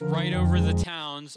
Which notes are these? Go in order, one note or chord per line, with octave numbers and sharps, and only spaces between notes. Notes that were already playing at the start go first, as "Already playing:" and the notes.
Already playing: D3 F3 A#4
D#4
F2
G#3